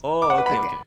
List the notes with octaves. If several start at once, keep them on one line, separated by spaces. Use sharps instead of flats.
D6
F#5
B4
B5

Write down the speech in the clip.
Oh, okay, okay, Okay.